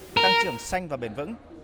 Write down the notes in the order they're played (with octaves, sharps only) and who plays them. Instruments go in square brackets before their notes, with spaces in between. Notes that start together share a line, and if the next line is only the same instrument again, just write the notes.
[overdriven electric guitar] A#4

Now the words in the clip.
tăng trưởng xanh và bền vững,